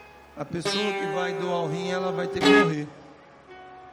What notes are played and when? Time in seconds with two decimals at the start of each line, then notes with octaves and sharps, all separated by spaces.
0.65 G3
2.41 F2 F4 G#4